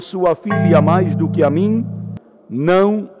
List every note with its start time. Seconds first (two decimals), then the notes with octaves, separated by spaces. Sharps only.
0.50 A2 E3 G3